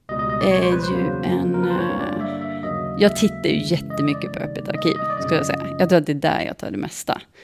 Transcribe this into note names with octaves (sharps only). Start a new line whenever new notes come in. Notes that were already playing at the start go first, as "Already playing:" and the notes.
C#2 B2 G3 D#5
D#5
D#5
D5
C#5
C5
B4
C5
E2 C#3 F#3 A#3
A#4
B4
C5
G2 D3 G3 A#3 C#5
D5
E5
E5
D#2 C#3 F#3 A#3 D#5
E5
F#2 C#3 E3 G#3
D#5
D5
D2 C3 D#3 G3 A#3
D#5
D#5
D5
F#2 C#3 F3 D#5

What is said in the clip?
är ju en... eh, Jag tittar ju jättemycket på Öppet arkiv, skulle jag säga. Jag tror att det är där jag tar det mesta.